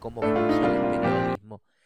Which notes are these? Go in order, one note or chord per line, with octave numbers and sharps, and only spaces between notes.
A2 A3 D4 A4
F4
D#4
C3 G3 A#3 D4 F4
F4
A#2 F3 C4 G4